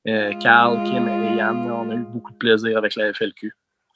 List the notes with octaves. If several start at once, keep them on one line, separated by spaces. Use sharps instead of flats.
G#3 F4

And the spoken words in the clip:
Carl, Kim et Yann. On a eu beaucoup de plaisir avec la FLQ.